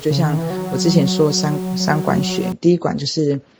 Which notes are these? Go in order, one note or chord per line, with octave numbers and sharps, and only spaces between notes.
C#3
D#3
E3
F#3
F#3